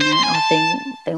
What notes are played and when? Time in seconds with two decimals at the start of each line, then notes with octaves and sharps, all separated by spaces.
0.01 C5
0.12 C6
0.23 G#5
0.35 A5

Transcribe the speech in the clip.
né? Ela tem, tem